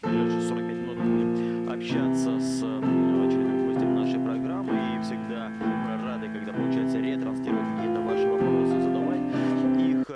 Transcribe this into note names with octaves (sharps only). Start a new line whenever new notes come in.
A#2 F3 A4
A#2 F3
C3 E3
C3 F3 A4
G4
G4
C3 E3 F4
A2 E3
A2 E3
C3 E3
A2 E3
F4
G4
C3 F3 G4
F4
D4
C3 E3 D4
D4
C4